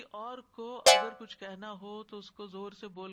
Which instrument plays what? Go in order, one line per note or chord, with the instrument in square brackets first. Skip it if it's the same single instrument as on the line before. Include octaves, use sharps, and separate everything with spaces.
[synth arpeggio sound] C5 D5 E5 F#5 G#5